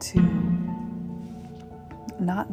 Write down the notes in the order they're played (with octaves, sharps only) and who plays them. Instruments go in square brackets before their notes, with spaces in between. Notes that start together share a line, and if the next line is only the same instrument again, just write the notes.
[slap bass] F3 G#3 A#3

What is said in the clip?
to not